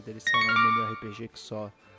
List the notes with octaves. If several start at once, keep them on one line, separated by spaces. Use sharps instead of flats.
A#6
C#6
C#7
F6
D6